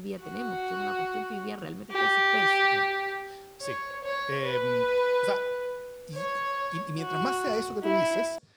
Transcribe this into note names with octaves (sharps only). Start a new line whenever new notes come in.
F#4
G4
C#5
C#5
B4
C#5
F#4
E4